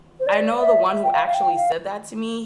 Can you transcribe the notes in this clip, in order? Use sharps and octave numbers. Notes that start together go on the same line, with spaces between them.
C5
D5
E5
G5
F5
F5
G5
F5